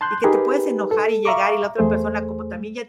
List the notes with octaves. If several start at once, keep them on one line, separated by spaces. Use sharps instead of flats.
A5 C6 F#6 G6
D#4 G4 G#4 A#4 B4
A4
E5 F5 A#5 C#6 D6
E2 A3 G#4 C5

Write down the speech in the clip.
y que te puedes enojar y llegar y la otra persona, como también ya